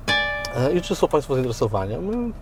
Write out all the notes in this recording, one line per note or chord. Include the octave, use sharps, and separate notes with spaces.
D5 G#5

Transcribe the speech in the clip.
E, I czy są Państwo zainteresowani?